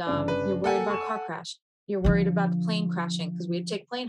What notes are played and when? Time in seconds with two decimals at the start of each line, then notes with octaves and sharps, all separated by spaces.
0.07 G1 C#3 D4
0.28 B4
0.64 A#3 G4 A4 F#5 G#5
0.90 C#6 E7
2.04 D3 F3